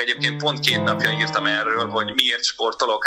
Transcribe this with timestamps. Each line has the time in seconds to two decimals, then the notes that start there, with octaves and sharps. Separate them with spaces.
0.16 D3
0.70 G#2 E3
1.04 D#3 D5
1.40 D4
1.75 G#2